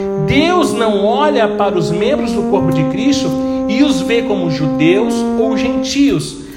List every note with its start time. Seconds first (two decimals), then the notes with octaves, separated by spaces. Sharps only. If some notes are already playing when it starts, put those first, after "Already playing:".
Already playing: G3
0.46 G#3
2.12 A#3
2.52 C4
2.95 C4
4.60 C4
5.01 A#3
5.43 C4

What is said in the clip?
Deus não olha para os membros do corpo de Cristo e os vê como judeus ou gentios.